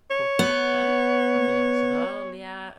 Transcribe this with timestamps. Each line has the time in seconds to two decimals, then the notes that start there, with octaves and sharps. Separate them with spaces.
0.10 C#5
0.39 B3